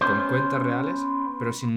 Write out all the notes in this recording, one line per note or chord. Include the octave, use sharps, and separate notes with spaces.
B3 C#4 C5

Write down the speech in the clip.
con cuentas reales, pero sin